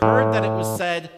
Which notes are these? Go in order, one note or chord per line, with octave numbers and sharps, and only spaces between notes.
A2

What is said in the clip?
heard that it was said,